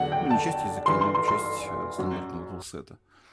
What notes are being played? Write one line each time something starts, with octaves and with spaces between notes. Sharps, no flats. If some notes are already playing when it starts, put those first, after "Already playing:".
Already playing: E2 D3 F#3 F#5
G5
A5
G2 E3 C6
C6
C6
C6
F#2 F#3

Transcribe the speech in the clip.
ну не часть языка, но часть э, стандартного тулсета.